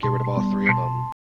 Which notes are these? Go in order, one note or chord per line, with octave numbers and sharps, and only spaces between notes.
B2 A5 C6
G3 B3
B2 A5 C6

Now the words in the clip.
get rid of all three of them,